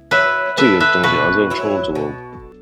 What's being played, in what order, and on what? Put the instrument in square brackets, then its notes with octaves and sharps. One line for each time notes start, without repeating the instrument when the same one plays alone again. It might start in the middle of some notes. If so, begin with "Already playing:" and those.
[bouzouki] F#3 [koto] B4 E5
[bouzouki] B3 A4 [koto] B4 E5
[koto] B4 E5
[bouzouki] B2 [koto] F#4 B4
[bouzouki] F#3 B3 E4
B2